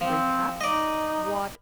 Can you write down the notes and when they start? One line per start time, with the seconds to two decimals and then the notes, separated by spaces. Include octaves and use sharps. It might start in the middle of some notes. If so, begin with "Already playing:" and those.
0.01 F3 C4
0.61 D#4 D5 D#5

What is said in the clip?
recap, what